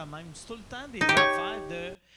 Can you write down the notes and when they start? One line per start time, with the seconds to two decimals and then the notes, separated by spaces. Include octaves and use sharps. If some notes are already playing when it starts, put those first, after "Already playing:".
1.01 D#4
1.09 G4
1.17 C#5